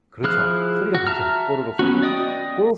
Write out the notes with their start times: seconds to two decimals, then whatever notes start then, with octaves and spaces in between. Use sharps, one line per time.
0.24 F3 E4 G#4 F6 F#6
0.95 F#4
1.07 E5 A5 A#5 F6
1.79 F#3 B3 C#4 F#4
2.02 D5 D#5 G5 D#6